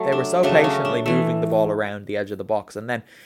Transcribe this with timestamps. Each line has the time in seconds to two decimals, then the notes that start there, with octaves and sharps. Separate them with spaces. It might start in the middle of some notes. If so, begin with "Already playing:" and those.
Already playing: F#3 A3
0.12 D4
0.43 C#3 F#3 A3 D4
0.64 C#4
0.85 D4
1.06 E3 A3